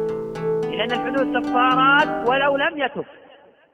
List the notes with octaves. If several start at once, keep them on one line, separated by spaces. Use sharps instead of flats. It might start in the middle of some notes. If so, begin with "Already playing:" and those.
Already playing: E3 A3
C3
E3 A3
B3
G4
D4
B3
D4 G4
E3
G3 B3 D#4 G4
E3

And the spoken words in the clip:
إلى أن الحدود كفارات ولو لم يتب